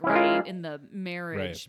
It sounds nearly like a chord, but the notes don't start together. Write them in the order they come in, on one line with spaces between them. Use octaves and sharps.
E4 C#4 G#3 A#4 F4